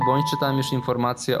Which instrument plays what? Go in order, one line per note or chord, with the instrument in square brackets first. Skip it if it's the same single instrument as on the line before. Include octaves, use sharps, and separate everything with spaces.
[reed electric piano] A5 B5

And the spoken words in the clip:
bądź, czytałem już informację